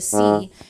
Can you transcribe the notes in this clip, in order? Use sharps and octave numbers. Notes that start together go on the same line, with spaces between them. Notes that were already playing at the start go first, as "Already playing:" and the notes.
G#2